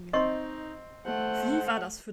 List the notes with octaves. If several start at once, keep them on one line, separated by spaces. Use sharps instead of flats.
C4 D#4 D#5 C6 C#6
A3 C5 F#5